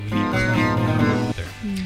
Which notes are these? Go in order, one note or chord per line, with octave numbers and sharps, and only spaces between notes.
F3 G#3 B3 D#4
A#2 F#3
F3 G#3 B3 D#4
A#2 F3
D#3
D3 G#3 B3 D#4
B2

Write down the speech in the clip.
We need claim no other.